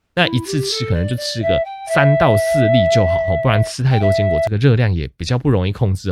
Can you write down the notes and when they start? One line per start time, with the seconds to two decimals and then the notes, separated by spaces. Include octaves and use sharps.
0.22 E4
0.46 G4
0.70 A4
0.93 D5
1.17 D5
1.41 E5
1.64 G5
1.88 E5
3.90 G5
4.01 E5